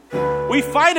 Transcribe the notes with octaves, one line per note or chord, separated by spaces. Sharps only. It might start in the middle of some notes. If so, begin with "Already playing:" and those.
D2 D3 F#3 D4 B4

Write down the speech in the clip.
We fight